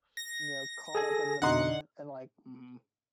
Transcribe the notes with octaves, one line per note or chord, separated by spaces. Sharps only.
A#6
G#4 A4 G#5
F2 B2 D3 D#4 F#5 C6